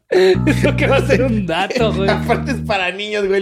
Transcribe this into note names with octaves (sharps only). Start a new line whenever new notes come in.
B1
D#2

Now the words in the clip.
Eso que va a ser un dato, güey. Aparte es para niños, güey.